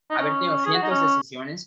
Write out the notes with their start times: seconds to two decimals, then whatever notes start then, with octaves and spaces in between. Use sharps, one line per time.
0.10 D#4
0.19 C#4
0.66 G#4
0.74 F#4
0.82 D#4
0.91 C#4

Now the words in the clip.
haber tenido cientos de sesiones